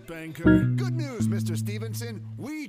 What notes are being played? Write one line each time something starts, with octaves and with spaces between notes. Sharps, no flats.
C#2 A#2 F#3 D#4 F6 G#6
B2
A2